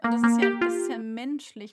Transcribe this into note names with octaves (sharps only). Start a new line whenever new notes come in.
A#3
A#3
G4
F4